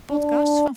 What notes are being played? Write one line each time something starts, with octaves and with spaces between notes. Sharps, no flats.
D4